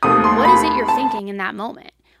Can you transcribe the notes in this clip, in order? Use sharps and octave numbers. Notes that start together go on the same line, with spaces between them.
D#2 D#3 A3 C4 D#6
C6
B5
A5